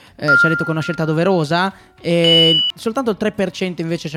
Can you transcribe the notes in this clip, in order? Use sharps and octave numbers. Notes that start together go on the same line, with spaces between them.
F6
F#7